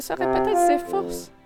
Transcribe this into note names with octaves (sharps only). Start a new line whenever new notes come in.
C3
F4
F2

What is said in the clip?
seraient peut-être ces forces,